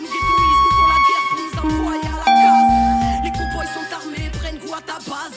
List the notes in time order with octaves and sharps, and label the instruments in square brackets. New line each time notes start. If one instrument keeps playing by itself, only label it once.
[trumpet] C#6
[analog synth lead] D#4
[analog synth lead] A#3 [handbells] G5
[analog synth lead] G#6